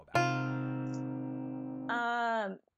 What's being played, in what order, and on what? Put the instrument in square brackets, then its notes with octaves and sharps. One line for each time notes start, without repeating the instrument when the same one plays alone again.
[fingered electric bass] C3 [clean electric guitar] D#3 C4 [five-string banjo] F4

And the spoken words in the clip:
about? Um,